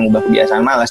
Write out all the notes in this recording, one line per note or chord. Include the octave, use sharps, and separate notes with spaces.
G4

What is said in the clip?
ngubah kebiasaan malas